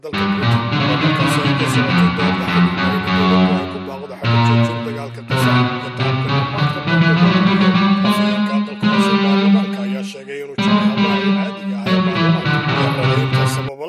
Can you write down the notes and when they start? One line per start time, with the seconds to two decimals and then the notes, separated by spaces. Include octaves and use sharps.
0.14 G2
0.42 A#2
0.72 D3
0.80 C#3
0.87 D3
1.01 D#3
1.20 C#3
1.30 D3
1.45 C#3
1.59 C3
1.74 B2
1.89 F2
2.19 F#2
2.48 F2
2.77 F#2
3.07 F#2
4.24 A#2
5.31 C3
5.41 B2
6.00 C3
6.28 C#3
6.58 D3
6.87 E3
7.02 E3
7.17 F3
7.25 G3
7.31 F#3
7.47 G3
7.61 F#3
7.75 G3
8.05 G#3
8.84 G#3
8.93 G3
10.59 G3
10.68 G#3
10.98 G3
11.87 F#3
12.15 E3
12.45 D3
12.68 C3
12.75 C#3
13.03 C3
13.33 C3